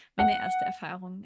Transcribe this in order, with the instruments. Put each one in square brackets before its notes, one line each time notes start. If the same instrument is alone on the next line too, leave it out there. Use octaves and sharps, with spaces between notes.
[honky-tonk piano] F#5